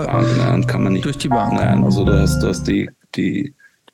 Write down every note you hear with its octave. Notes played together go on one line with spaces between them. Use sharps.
B2 E4 C5 D5 C#6
F5 G#5 A#5
G#2 B2 F#3 G3
C#2 D3 F3 B3 C5 F6